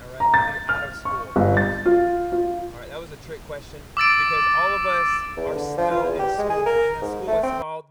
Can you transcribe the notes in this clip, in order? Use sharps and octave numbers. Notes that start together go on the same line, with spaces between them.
A#5
A6
F6
C#6
G1
A6
F4
F4
D6 E6 A6 D7
E2
D3
F3
F4
E2
G4
G#3
G#4
A#4
G#2
A3
C4